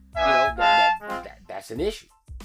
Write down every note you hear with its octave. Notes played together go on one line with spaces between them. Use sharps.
B3 D4 F4 E5 G#5
G#3 C4 F4 F5 A5
G#3 C4 F4